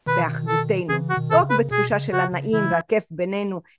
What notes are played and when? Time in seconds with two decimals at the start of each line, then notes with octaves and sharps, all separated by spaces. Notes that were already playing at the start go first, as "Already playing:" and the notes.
0.06 B2 D#3 B4
0.48 A4
0.89 C#3 E3 G#4
1.10 F#4
1.16 B2 D#3
1.30 A4
1.35 B2
1.44 C#3
1.50 B4
1.71 B2 G#4
1.92 C#3
2.12 C#3 F#4
2.33 C#3
2.53 C#3 E3 E4
2.65 G#3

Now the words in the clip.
באחדותנו לא רק בתחושה של הנעים והכיף בינינו,